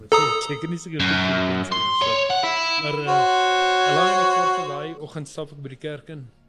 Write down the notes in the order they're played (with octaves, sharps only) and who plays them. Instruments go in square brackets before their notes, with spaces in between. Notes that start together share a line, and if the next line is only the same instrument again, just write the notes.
[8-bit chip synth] A4 A#5 D#6
[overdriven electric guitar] F#2
C6
C#5
F#5
E4
[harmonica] F#4 C5 C#5